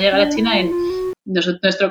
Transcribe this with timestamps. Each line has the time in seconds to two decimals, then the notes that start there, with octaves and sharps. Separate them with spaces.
0.12 C#4
0.18 D4
0.37 E4
0.54 F4
0.71 F4
0.90 F#4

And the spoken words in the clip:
llegar a China en nuestro